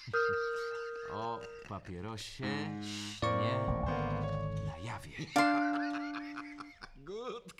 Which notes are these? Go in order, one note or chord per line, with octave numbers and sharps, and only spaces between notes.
A#4 D#6 F6 G6
G#2
A2 A#3 C4 D5 C#6
D#1 A1
G#1 D3 A#3 B3 C5
C#5
D4 F5 C6